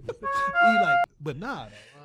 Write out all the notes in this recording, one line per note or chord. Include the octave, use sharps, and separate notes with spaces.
C#5
F5
F5
F5